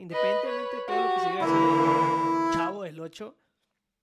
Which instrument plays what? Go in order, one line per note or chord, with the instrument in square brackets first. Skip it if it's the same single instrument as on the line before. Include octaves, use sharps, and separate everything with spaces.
[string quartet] B4 D#5
B4 C#5
F#4 G4
[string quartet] D3 E3 A#3 [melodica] E4